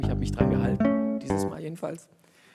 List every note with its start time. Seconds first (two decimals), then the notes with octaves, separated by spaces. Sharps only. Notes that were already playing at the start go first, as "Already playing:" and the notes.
0.03 G1
0.41 D1 C2 G2 C3
0.80 A3 C#4
1.30 G2